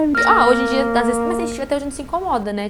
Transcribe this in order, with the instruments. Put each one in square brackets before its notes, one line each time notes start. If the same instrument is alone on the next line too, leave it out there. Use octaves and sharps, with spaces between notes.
[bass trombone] A#3 [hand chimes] F6 A#6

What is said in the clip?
Ah, hoje em dia, às vezes. Mas a gente até hoje não se incomoda, né?